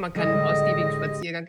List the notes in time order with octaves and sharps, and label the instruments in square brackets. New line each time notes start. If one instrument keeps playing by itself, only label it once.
[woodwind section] A2 D#5 [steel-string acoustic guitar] D3 G3 G#3